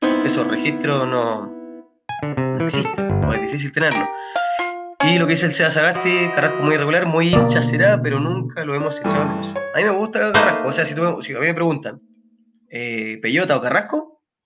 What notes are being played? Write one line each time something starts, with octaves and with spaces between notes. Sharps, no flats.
B3 C4 D#4 E4
G#5
D3
C3
E3
C#3
A4
G3
G1
D2
G4
G4 A#4
F5
F4
C#4
F3 E4 F#4 D#5
B2 D3 A#3 D5
D4
G2 E3 A3 C#6
C#5
A3 A#3 D#4 B4 C5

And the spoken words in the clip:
esos registros no, no existen, o es difícil tenerlos. Y lo que dice el Seba Sagasti, Carrasco muy irregular, muy hincha será, pero nunca lo hemos echado menos. A mí me gusta Carrasco, o sea, si, tú, si a mí me preguntan, eh, ¿Peyota o Carrasco?